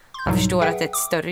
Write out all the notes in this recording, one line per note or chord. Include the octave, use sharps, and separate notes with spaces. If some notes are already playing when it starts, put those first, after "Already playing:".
C6 G6
C2 G#2 B2 F#3
G#4 B4 E5 F#5 G5
D6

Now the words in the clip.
han förstår att det är ett större